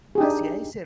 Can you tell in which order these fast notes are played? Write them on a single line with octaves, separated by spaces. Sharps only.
G#4 G4 D#4 D4